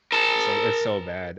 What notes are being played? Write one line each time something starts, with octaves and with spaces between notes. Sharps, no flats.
A#4 A5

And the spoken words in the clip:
So it's so bad.